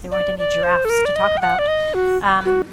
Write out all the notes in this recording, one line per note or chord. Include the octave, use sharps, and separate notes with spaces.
D5
D5
C5
A4
A#4
D5
D#5
G5
F#5
D5
D#5
F#4
F#4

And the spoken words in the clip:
There weren't any giraffes to talk about. Um,